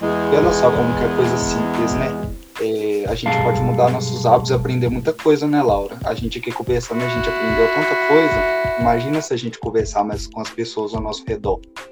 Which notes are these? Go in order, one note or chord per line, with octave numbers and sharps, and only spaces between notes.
E2 G#3
B1 G2 G#3 A4 F5
E4 F#4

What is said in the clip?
E olha só como que é coisa simples, né? É, a gente pode mudar nossos hábitos e aprender muita coisa, né, Laura? A gente aqui conversando, a gente aprendeu tanta coisa. Imagina se a gente conversar mais com as pessoas ao nosso redor.